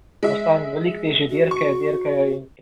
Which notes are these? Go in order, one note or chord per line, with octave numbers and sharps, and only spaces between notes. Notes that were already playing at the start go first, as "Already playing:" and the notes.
G#3 E5
F#4
C#6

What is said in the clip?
enostavno veliko teže dirke, dirkajo in